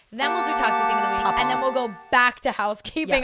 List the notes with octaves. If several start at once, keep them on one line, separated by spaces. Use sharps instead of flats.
A#3 G4 F#5 A5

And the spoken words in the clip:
Then we'll do toxic thing of the week, Pop and then off. we'll go back to housekeeping.